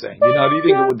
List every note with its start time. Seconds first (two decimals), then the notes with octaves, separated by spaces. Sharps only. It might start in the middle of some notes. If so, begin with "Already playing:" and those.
0.21 D5
0.68 G4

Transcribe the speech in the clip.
saying. You're not eating it with